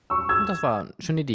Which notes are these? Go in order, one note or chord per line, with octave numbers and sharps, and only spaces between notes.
C#6 E6
E6 G#6